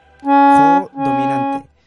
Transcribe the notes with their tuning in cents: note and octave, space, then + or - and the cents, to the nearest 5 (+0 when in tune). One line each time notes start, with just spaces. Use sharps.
C#4 +20
C#4 -10